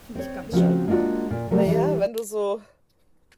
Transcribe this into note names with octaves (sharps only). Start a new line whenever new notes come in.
C4 C#5
C#3 F3 C4 F#4
G#3 A#3 D4 F4 F#4
A#2
C3 F#3 G3 A3 A#4
E3 G3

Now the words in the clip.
Finde ich ganz ja. schlimm. Naja, wenn du so